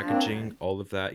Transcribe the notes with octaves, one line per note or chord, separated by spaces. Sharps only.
A#3 C4 D4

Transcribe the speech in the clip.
packaging, all of that.